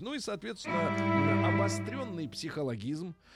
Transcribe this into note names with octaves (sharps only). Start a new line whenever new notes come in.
G#2 G3 E4